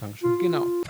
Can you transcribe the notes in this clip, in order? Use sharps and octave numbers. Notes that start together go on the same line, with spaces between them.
F4
F4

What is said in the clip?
Dankeschön. Genau.